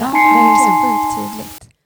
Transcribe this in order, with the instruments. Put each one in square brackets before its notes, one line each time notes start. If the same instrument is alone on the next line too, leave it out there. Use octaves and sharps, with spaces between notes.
[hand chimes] D#4 G#5 A5 C6 C7 C#7